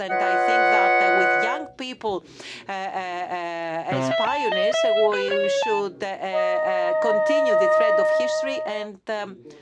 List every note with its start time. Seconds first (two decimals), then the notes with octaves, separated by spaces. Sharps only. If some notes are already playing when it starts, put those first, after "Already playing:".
0.09 F4 B4 C#5 D#5 F#5
3.92 C3
4.11 E5
4.27 A5
4.52 D#5
4.74 E5
5.13 B4
5.31 C#5
5.62 A5
6.31 D#5 A#5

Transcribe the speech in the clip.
And I think that uh, with young people uh, uh, as pioneers, we should continue the thread of history and um,